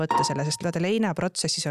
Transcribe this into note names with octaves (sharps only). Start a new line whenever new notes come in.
A#5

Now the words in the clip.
võtta selle, sest vaata leinaprotsessis